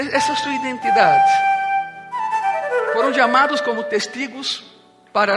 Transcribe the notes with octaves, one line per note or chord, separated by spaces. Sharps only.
A5
G5
B5
A5
A5
G5
E5
D5
B4
A4
D5
E5
B4
D5
D5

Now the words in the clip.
essa é sua identidade. Foram chamados como testigos para